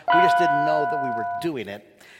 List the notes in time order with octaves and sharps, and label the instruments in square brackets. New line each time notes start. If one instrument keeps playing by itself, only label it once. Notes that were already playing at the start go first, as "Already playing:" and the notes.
[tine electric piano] F5 B5 F#6